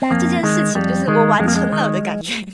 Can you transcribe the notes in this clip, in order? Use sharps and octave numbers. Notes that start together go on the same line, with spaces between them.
C4
F2 A#3
D#3 G#3
F2 G3
D#3 G#3
F2 G#3
A#3
G#3
D#3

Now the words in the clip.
这件事情就是我完成了的感觉。